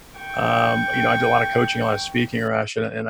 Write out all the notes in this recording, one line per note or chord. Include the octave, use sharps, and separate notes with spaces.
G5 C#6